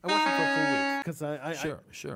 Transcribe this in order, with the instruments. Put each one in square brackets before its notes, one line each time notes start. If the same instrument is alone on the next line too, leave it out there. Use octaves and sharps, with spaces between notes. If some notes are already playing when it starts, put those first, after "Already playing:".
[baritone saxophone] D#4
C#4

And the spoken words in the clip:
I watched him for a full week because I, I Sure, I, sure.